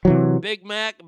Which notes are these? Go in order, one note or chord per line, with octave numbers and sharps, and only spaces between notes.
C3 E3 F#3